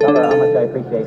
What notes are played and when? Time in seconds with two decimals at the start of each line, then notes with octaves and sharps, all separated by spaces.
0.01 A4
0.08 D4
0.16 A4
0.23 F5
0.31 A4